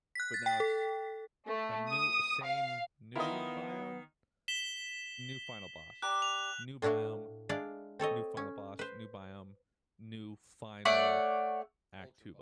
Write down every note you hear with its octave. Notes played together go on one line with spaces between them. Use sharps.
F#6 B6
A6
G5 B6
A4
A3
D#6
F5
D#3 B3 E4 F4 A#4 D#5
B6 E7 G7
G4 D5 A#5 F#6
F7
A2 D4 E4 F#4 F5
G#3 D4 E4 D5 F5
C4 A4 C#5 D#5
C#4
B4 C5
A3 C#5 D5 F#5